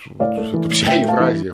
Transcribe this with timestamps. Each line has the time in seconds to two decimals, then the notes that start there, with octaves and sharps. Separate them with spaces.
0.20 A2 D5 F5
0.37 A3
0.54 E3
0.70 A2
0.87 A2 E5 G5
1.02 A3
1.08 F5 A5
1.20 E3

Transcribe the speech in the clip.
вот это вся Евразия